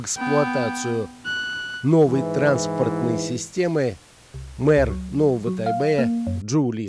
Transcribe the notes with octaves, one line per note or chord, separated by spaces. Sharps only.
B3 G5
F#6
G#2 E3
C2
C#2
F#3
F#3
F5
A#3
F#2